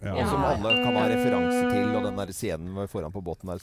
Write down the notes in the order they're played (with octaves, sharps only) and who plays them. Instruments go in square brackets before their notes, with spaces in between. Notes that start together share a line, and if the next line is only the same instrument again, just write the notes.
[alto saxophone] B3 [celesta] F7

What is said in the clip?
Ja. og Som alle kan ha referanse til, og den der scenen foran på båten der,